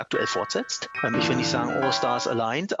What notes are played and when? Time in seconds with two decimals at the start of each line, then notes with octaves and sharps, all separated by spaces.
0.14 C#6 E6 F#6 G6 A6 A#6
0.95 D6 E6 G6 A#6 C#7 D#7
1.14 G2 A#2 D3 E3 D4
1.69 E5 F6
1.82 C#5 G5 B5 C6 F6 G#6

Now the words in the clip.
aktuell fortsetzt. Ähm, ich will nicht sagen All Stars aligned,